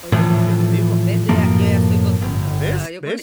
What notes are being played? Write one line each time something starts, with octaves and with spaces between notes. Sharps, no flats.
A2 E3 F3
F#2 A2 F3 A#3
G1